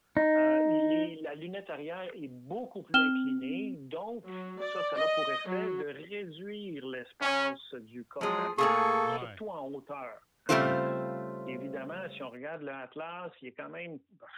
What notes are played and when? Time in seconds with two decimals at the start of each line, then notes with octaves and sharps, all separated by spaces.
0.17 D#4
2.94 C4 F6 E7 G7
4.25 F#3
4.60 D5
4.97 D#5
5.49 F#3
7.22 C#4
8.21 F3 F#3 G#3 G#4
8.58 A2 C#3 A#3 G#4 A4 C#6
10.49 C#3 G3 A3 C4 F4 C5